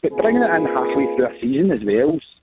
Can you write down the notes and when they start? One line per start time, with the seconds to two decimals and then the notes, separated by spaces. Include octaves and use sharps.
0.12 A#3 C4 D#4 F4 G#4 B4